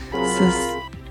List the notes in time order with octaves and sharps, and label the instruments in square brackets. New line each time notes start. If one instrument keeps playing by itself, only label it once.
[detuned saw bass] F#3 [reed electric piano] C4 G#4 [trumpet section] F4 A#4 [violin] B5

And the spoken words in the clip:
с